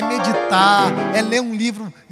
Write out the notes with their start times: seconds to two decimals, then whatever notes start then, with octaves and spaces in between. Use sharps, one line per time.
0.01 D4 E5 F5 A5 C#6
0.18 C5 C#5 F5 G5 A#5 D6
0.33 F4 G#4 A#4 D5 F5
0.57 E3 D#4
0.78 B2 D#3 E3 G3 B3
0.97 G3 C#4 E4 G#4 G5